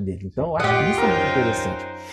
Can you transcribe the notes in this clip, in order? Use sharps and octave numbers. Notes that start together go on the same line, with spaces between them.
F4 G4 D#5 F#5 G5
F#2 D#4 A#4 C5